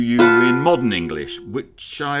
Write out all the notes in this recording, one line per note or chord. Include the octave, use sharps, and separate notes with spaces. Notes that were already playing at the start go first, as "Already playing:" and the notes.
F4 B4 F#5 A5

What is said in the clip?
you in modern English, which I